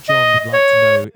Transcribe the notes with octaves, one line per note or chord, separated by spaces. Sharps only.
D#5
C#5